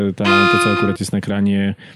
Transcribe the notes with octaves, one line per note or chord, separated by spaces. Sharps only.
F4 D#6